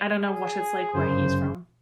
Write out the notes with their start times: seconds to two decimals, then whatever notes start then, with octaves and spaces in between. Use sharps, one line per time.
0.22 G#4
0.94 G1 F#2 C#3 C5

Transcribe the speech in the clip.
I don't know what it's like where he's from.